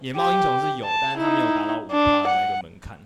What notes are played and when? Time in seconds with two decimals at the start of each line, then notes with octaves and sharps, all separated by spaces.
0.16 G4
0.84 A5
1.18 D#4 E4
1.91 D4
2.27 F#5